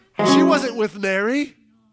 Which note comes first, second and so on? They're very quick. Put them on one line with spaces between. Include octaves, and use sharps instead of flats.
G#3 F#3 C#4